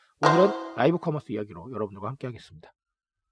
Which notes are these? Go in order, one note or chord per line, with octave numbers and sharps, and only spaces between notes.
E4 F#4 C5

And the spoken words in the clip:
오늘은 live commerce 이야기로 여러분들과 함께 하겠습니다.